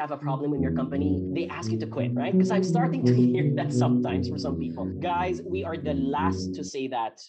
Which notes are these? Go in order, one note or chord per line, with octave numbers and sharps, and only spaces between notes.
D3
E2
F#2
A2
B2
F#3
E3
B2
D3
B2
F#2
E2
F#2
E2
F#2
E2
F#2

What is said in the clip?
have a problem in your company, they ask you to quit, right? Because I'm starting to hear that sometimes for some people. Guys, we are the last to say that.